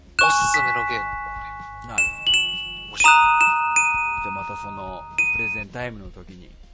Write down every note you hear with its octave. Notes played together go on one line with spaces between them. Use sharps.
G#5 C#6 F#6 E7
B6
E7
F#7
E7
D#7
A#5 D#6 F#6 E7
E7
D#7
D#7